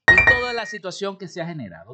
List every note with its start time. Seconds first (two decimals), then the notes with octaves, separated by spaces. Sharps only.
0.08 A#6
0.18 D7
0.27 A#6